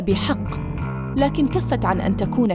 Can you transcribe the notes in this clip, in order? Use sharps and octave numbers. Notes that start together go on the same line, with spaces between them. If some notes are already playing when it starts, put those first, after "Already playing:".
G#1 G2 F3 G#3
F1 D#2 D3
C2 C3 G3
G#1 G#2 D#3
A#1 A#2 G3
G1 G2 F3 A#3
D#3 G3 A#3